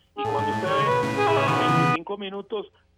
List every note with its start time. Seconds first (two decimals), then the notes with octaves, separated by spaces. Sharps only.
0.17 G#4
0.25 A2 A4
0.39 G#2
0.52 A2
0.66 D#3 C#5
0.78 C#3
0.86 B2 B4
1.03 A2 C#3
1.17 G#4
1.27 E4
1.37 C#4
1.48 B2 D#3 B3
1.68 C#3 E3